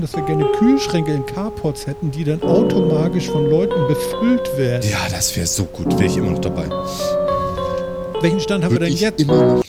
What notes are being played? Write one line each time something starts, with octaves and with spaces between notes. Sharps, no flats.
G4
G#4
C#3 F#3 B3 D4 A4
A#4
A#4
B4
C5
F2 C#3 F#3 A3 C4
C#5
D5
C#5
C5
A4
B2 F#3 B3 D#4 F#4 B4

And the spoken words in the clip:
dass wir gerne Kühlschränke in Carports hätten, die dann automatisch von Leuten befüllt werden. Ja, das wäre so gut. Wäre ich immer noch dabei. Welchen Stand haben Würde wir denn jetzt? Immer noch